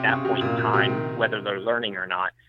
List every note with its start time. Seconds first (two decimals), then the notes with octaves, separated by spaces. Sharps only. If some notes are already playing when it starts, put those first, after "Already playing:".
Already playing: C3
0.09 C#3
0.25 C3
0.41 A#2
0.57 A#2
0.73 C3
0.89 D#3